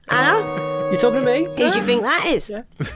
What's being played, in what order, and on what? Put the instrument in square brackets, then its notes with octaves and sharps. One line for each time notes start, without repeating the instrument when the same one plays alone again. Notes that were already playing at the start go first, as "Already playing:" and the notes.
[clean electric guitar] D#3 B3 [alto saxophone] C#5
[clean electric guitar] G2 [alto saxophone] A#3